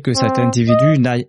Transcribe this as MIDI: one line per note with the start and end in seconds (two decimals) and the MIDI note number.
0.16 0.51 60
0.69 0.91 75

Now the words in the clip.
que cet individu n'aille